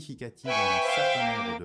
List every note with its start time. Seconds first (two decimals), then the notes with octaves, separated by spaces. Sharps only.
0.45 B4 E5 G5 G#5 C#6
0.83 C5 E5 F5 G5
1.22 A#3 D6